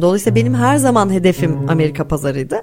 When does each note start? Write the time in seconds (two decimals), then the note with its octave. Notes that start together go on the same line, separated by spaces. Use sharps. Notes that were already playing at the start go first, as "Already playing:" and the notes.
0.24 A#2
1.37 C#3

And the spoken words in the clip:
Dolayısıyla benim her zaman hedefim Amerika pazarıydı.